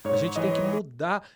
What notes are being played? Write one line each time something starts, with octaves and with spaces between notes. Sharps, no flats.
G#2 C#5
E3 D#5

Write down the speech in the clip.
A gente tem que mudar